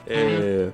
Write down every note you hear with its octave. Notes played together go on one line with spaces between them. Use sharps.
D3
E3